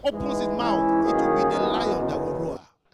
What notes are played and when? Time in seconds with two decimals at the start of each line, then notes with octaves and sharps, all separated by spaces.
0.09 G#2 E3 G#3
0.56 G#2 E3 G#3 C#4 E4
1.03 F#2 D#3 A#3 C#4 G#4
1.50 G#1 F#2 E3 B3 D#4
1.97 F#1 E2 C#3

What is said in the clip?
opens his mouth, it will be the lion that will roar.